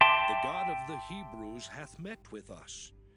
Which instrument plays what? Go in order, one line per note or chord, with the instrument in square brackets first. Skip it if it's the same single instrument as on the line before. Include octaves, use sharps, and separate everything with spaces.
[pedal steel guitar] E5 G5 A5 C6 D6